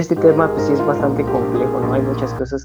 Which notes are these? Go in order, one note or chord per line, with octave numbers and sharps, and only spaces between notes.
G#2 G4
A#4
G#4
G#2 A#4
F4
A#1 F4
G4
A#1
G#4
A#1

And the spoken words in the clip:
este tema, pues sí es bastante complejo, ¿no? Hay muchas cosas